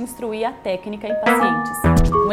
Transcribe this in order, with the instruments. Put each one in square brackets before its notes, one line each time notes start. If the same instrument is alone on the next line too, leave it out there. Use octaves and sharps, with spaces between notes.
[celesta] D#5
[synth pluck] A#3 B3 [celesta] E6 B6
[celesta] G#5 D6 A6
[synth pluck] E2 E3
[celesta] G#4 C#6 D6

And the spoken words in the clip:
instruía a técnica em pacientes. Um